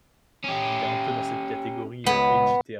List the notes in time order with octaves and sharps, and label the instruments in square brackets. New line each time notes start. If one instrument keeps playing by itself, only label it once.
[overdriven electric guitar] C#4 G4
[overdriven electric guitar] C#2 [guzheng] B3